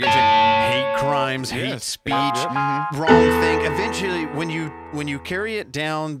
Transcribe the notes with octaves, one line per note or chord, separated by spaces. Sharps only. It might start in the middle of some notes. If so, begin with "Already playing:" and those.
C#5 A5
F5 G#5 C6 D#6
G#5 C6 D#6 F6
E2 B3 A4 F#6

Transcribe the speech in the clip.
getting changed, hate crimes, hate Yes. speech, Yep, yep. wrong thing. Eventually, when you when you carry it down